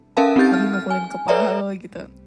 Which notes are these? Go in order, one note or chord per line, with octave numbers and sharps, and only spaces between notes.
C#4 A4 A#4 E5 F5 A5
C4 D#4 G4 G6 A6
F6
F6
G#5
A4 B4 C#5 D5 E5 A#5